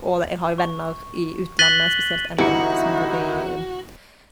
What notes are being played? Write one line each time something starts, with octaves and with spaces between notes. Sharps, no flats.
C#6
F#6 A6 B6 D#7 F#7 G7
G1 C2 E3 D#4 E4 F#4 C#7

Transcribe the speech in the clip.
Og jeg har jo venner i utlandet, spesielt en venn som bor i